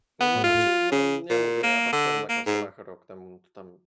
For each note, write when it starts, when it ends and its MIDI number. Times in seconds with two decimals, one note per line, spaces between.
0.20 0.42 59
0.44 0.91 65
0.92 1.16 49
1.30 1.63 46
1.63 1.90 58
1.93 2.20 50
2.29 2.41 58
2.46 2.61 44